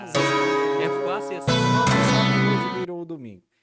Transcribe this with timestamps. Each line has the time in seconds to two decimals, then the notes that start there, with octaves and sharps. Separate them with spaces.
0.15 C#3 D#4 E4 C#5
1.47 B2 D#3 F#3 A3 B4 E5
1.87 F#2 A2 C3 E3 G3 A3 C#4
2.07 B3